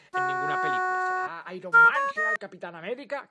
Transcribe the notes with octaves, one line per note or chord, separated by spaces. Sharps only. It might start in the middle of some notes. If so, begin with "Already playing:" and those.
F#4
A#4
C#5
D#5